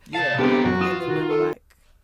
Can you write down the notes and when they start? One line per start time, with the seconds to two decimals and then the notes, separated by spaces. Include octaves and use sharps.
0.15 C3 F5 A5
0.39 G#3 B3 C4 D4 G4 A4
0.64 F#2 F#4
0.81 F4 D#6 E7
1.07 D#3 F#4
1.29 A4